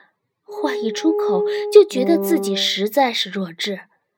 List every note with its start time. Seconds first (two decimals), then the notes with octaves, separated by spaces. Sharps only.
0.50 G#4
1.93 G3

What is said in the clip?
话一出口，就觉得自己实在是弱智。